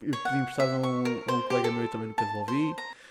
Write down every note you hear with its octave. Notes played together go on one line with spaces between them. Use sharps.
C#5
F#5
E5
C#6
A#4
C5
G4
A4
A5
C5
A#5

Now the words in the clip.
pedi emprestado a um, a um colega meu e também nunca devolvi.